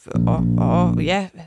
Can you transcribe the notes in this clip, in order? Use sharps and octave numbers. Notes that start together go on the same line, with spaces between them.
A#1
A#1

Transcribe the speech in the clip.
og, og ja,